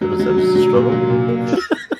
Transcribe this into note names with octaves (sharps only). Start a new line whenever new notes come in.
F#3
F#3
F#3
F#3
A#2
F#3
A#2
A#3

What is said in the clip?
It was it was a struggle.